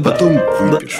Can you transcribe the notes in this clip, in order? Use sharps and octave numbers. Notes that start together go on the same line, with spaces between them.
D5
D#5
D5
C5
A#4
D#4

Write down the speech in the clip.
потом выпишусь.